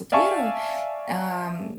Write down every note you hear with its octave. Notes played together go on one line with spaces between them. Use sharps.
D5 E5 F5 G#5 A5 C#6